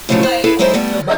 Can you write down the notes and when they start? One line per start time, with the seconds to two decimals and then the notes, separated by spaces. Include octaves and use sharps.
0.09 A2 C#3 F3 F#3 A3 D#4
0.23 C5
0.44 E4 G#4 A4 B4 E5
0.59 F#3 G#3 D#4 E4 G#4 C5
0.74 G3 A3 B3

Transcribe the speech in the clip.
like that's art.